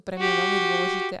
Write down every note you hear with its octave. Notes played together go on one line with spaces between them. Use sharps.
F#4 G4